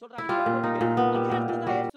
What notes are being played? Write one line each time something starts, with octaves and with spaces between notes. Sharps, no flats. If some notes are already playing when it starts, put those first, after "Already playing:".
E4
G3 F4
A#2
D#4
A#2
B3
G3
A#2
A#2
G3 F#4